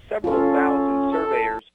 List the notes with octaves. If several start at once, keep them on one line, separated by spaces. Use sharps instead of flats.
C#4 F4 A4
A4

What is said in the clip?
several thousand surveyors,